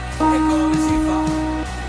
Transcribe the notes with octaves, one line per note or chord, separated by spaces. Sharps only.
D#4 A#5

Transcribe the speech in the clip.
e come si fa